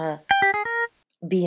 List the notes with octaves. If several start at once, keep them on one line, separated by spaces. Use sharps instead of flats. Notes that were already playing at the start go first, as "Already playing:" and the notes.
G5
G4
G#4
A#4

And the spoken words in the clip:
to be